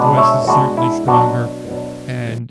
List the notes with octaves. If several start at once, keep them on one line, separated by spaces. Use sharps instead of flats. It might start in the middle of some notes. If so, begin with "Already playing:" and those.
Already playing: B2 G#3 B3 D4
C#5 E5
B2 G#3 B3 D4 F#4
E4
B2 F#3 B3 D4 F#4
B2 F#3 B3 D4